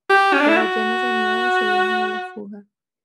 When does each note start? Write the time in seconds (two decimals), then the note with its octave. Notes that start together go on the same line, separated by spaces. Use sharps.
0.10 G4
0.34 C#4
0.41 D4
0.48 E4
0.57 F#4